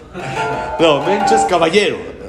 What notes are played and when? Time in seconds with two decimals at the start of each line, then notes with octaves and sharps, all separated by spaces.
0.20 C3
0.36 A4 B4 F5
0.53 B2 D#5
0.79 G#3 B3
1.01 D4 G#5 A#5
1.20 B4 C#5 F5 G5